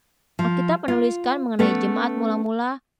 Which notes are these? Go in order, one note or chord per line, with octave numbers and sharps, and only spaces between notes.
F3
F4
A3 B3 C#4